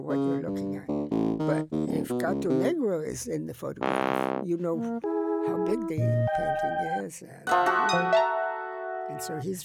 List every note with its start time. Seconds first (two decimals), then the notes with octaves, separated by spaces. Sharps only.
0.09 C#3
0.47 G2
0.88 D2
1.11 A1
1.39 D#3
1.72 D#2
1.87 D1
2.10 B2
2.26 C#2
2.50 C3
3.82 C2
4.74 A#3
5.04 E4 G#4
5.98 A#2 D#5
6.27 G5
7.47 F3 E5 F#5
7.66 F#4 A4
7.89 F3 D#6
8.13 E5 A5 A#5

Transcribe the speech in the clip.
what you're looking at. But if Gato Negro is in the photograph, you know how big the painting is, and you know, and so he's